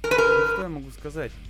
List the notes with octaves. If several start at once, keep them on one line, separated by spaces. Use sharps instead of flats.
A#4
B4
A#4